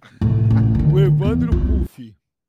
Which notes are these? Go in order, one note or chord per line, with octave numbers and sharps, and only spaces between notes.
A2 C3
A1
D3 D#3
E2
C2 F4